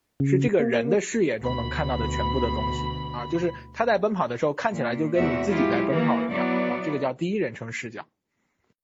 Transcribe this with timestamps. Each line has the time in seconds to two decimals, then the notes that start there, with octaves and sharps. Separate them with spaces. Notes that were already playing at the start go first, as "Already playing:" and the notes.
0.20 C#3
0.59 A#3
1.40 D2 B2 B5
4.71 A#2
5.15 E2 C3 G#3 F#4 E5
5.47 F#3 G#3 E4 F4 G4
5.91 E3 A#3
6.28 F#3 B3 E4 D5